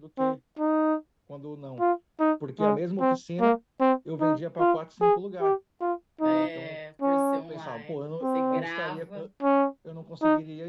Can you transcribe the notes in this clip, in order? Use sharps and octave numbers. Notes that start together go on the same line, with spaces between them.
C4
D#4
F4
D#4
G#3
C4
A#3
C4
D#4
F4
G#4
G4
F4
D#4
C#4
C4
C#4
D#4